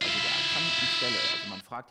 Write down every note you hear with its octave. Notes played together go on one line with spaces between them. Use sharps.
E4 F4